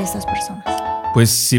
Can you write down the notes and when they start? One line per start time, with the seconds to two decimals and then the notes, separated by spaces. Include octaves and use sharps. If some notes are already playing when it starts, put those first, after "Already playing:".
Already playing: E3 G#3 C#4
0.28 G#5
0.66 A3 E4 A4 F#5
0.85 A5
1.04 A5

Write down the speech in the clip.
esas personas? Pues si